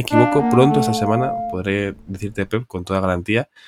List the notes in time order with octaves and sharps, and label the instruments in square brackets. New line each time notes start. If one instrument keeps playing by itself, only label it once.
[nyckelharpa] D4 [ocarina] D#5
[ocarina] F5
[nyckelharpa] A#3 [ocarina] F#5
[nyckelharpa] A3
[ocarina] F5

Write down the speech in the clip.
equivoco, pronto esta semana podré decirte, Pep, con toda garantía,